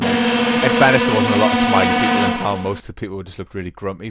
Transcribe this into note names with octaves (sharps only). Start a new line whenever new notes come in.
A#3 B3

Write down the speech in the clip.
Like, in fairness, there wasn't a lot of smiley people in town. Most of the people just looked really grumpy.